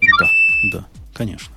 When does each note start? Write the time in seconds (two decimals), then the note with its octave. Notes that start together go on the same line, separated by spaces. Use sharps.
0.02 D7
0.07 A#6
0.12 D6
0.17 F6
0.22 E7